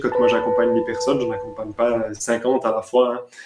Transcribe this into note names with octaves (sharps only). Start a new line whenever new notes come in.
B4 A5